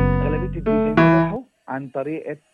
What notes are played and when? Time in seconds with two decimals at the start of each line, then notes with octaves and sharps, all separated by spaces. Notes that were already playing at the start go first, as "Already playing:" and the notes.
Already playing: F#1 F#2 C#3 B3
0.66 A3
0.97 E3